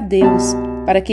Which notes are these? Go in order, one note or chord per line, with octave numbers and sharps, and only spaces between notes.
B2 G3 A5